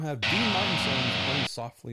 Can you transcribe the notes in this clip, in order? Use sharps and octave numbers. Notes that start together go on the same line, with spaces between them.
F#2 A#2